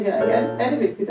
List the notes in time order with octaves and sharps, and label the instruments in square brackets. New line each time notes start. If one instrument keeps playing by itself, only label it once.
[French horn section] A#2 [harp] A4 A#4 G6 [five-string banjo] C#5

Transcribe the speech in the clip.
her? Ikke? Er, det, er det vigtigt?